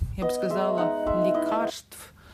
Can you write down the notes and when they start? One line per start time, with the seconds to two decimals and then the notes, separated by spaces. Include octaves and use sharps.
0.22 B3 D#5
0.50 G#3 E5
0.78 D#4 F#5
1.06 G#3 E5
1.34 E4 D#5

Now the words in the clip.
я бы сказала, лекарств